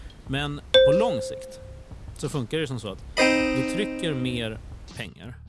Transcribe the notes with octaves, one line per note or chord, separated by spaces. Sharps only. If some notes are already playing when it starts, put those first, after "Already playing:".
C5
C4 D#4 C5 D#5 B5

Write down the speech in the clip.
Men på lång sikt så funkar det som så att vi trycker mer pengar.